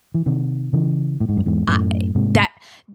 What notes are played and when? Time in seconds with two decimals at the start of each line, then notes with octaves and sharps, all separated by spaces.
0.14 E3
0.26 C3 D#3
0.73 C#3 E3
1.20 A2
1.29 G#2
1.37 F#2
1.46 E2 G#2
1.68 F#2 A2
2.15 G#2 C3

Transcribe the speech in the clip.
I that